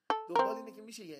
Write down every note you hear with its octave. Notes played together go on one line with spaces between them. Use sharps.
A4
C4 A#4